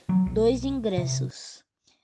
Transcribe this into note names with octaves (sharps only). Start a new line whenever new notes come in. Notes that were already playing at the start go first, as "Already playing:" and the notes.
F#3
B1
C3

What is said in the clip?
dois ingressos